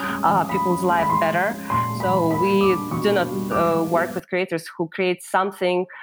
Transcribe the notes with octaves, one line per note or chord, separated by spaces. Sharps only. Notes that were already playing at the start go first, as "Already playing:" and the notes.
Already playing: G3 C#4 D#6
G#3
F3
F3 B5
C#4
G#3
B5
G#3 C6
F3
C#4
A#2 C6
G#3
B5
F3
A#3 B5
G3
D6
D4
B2 C#6
A#3
G3
G#3 D6
F3
B3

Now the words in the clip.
uh, people's life better. So we do not uh, work with creators who create something